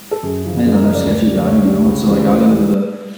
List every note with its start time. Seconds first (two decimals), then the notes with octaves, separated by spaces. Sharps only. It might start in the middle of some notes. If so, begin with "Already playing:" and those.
0.11 A4
0.23 F#2 G#4
0.43 C#3 F3
0.63 F#2 G#4
0.74 A#4
0.84 C#3 F3 D#5
0.95 D5
1.04 D2
1.25 D3 G3
1.45 D2 C#5
1.65 D3 G3
1.86 C#2
2.05 C#3 E3 G3
2.25 C#2 C5
2.46 C#3 E3 G3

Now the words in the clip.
I know they're sketchy guy, you know. And so I got into the,